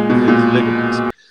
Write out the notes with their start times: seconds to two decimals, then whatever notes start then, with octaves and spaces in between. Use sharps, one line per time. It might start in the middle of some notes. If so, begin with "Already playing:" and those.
Already playing: A#2 G#3
0.10 B2
0.28 A#2